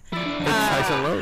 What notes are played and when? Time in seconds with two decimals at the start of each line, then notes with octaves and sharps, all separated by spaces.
0.13 F3 E4 D5 A6
0.26 D4
0.40 F2 D3
0.54 F#3 C#4 E4
0.72 D6
0.88 B4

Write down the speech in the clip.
it's highs and uh, lows.